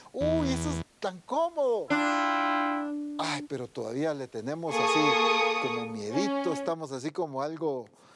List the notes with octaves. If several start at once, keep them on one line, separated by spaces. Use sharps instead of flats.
E2
D4 E4 F4 G5
A#3 G#4 A4 C#6 D#6
C#4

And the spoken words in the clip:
uy, eso es tan cómodo. Ay, pero todavía le tenemos así como miedito, estamos así como algo